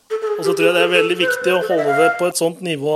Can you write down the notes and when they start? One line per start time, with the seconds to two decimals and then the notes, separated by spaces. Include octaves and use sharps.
0.11 A4
0.22 A4
0.27 G#4
0.44 G4
0.61 G#4
0.77 A4
0.94 A4
1.20 C5
1.28 B4
1.44 C5
1.61 A4
1.69 D#5
1.77 E5
1.87 F5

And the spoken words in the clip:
og så tror jeg det er veldig viktig å holde det på et sånt nivå